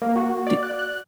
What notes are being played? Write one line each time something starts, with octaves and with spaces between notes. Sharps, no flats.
A#3
F#4
D5
F#6
F#6